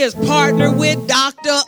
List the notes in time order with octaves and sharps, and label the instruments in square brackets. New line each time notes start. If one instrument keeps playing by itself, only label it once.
[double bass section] E3 G#3 A3
[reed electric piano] B2 C4